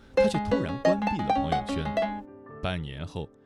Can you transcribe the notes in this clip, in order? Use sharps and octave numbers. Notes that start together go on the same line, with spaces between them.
G#3 C5
G#3
C#4 B4
C#4
C#4 D#5
G#3
A5
G#3
G5
C#4
G#3 F#5
C#4
G#3
E5
G#3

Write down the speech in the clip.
她却突然关闭了朋友圈。半年后，